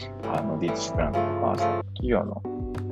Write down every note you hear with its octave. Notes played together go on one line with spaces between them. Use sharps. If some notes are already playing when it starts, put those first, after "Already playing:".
Already playing: C3
A2 E3 G3
A2 E3 G3
C#3 F3 A3
C#3 F3 A3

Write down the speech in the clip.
あの、D2C ブランドとか、スタート企業の